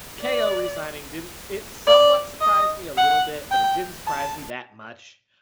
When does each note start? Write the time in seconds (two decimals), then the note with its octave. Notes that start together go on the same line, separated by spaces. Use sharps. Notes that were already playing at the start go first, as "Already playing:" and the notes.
0.21 D5
1.87 D5
2.41 D#5
2.97 F#5
3.51 G5
4.07 A5